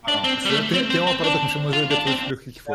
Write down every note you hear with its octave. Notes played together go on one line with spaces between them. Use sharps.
D4
C4
G3
A3
C4
C4
C4
D4
F4
D4
C4